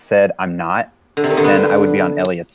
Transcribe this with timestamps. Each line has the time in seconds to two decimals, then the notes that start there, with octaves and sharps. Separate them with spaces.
1.17 D3
1.24 C3
1.30 D#3
1.37 D3
1.44 B3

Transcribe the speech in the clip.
said I'm not, then I would be on Elliot's